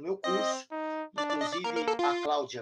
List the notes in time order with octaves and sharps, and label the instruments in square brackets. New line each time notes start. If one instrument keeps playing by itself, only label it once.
[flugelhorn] C4 [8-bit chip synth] D#5
[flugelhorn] D#4
[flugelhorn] D4 [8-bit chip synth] D5
[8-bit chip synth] D5
D#5
D5
[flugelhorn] A#3 [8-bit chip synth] A#4
[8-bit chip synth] A#4
A4
F4